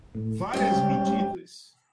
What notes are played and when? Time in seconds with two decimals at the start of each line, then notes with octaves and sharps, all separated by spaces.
0.15 A2
0.53 G#2 G3 C#4 G4